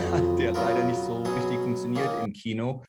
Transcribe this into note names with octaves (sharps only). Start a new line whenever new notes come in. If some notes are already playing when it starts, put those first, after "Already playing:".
Already playing: F2 C#3 F3 F#3 B3
C#3 F#3 B3 F4 A#4
B2 F#3 C#4 G#4
D#3 A#3 C#4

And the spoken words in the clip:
der leider nicht so richtig funktioniert im Kino.